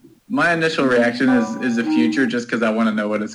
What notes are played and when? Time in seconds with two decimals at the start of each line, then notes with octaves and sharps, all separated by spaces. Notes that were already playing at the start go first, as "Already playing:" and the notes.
0.79 B3
1.27 C#5 F#5 G5 B5 D6
1.83 D#4 G5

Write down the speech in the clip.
my initial reaction is is the future, just because I want to know what it's